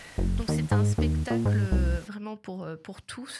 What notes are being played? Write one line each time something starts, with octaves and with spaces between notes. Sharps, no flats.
F#1
D#2
G#2
D#2
A#2
G#2
C2